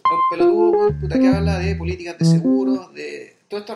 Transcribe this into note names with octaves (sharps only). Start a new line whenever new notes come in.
C6
F4
G#4
D2
C4
E2
E3
C4